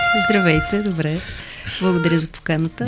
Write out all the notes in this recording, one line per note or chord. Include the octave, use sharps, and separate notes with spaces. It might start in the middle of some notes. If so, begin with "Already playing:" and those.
Already playing: F5
A#4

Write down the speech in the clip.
Здравейте, добре. Благодаря за поканата.